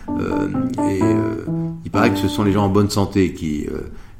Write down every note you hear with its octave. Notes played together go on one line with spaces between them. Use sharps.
E2 D4
D4
B2 C4
D4
A2 E4
E3
G2 D4
D3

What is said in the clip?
Euh, et il paraît que ce sont les gens en bonne santé qui